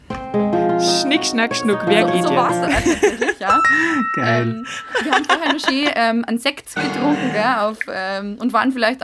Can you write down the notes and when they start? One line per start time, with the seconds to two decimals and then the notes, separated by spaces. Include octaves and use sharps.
0.10 C4
0.34 G#3
0.53 F3
0.69 F4
0.87 D#4
1.16 F#4
1.51 C#5
1.73 D#4
1.87 F3
2.08 C#5
2.27 D4
2.49 F3
3.50 E6
3.65 A#6
6.77 D3 D#3 G3 A#3 C#4 F4 G#4 F#5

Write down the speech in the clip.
Schnick, Schnack, Schnuck, wer so, geht so jetzt? So war es dann tatsächlich, ja. Geil. Ähm, wir haben vorher noch schön ähm, einen Sekt getrunken gell, auf, ähm, und waren vielleicht